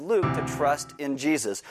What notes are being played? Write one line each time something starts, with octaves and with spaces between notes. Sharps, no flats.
D2 C3 E3 D6 E6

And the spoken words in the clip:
Luke to trust in Jesus.